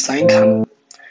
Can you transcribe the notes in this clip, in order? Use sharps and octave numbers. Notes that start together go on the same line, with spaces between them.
A2 A3 C5